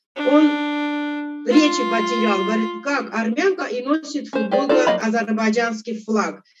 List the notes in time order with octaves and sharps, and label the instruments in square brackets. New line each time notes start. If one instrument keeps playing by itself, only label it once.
[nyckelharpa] D4
F4
[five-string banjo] C#4 C5
G4 G#4 D5
D#4 F4 A4 D5
F#3 A#3 D#5 F5 B5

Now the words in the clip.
Он речи потерял, говорит, как армянка и носит футболка азербайджанский флаг.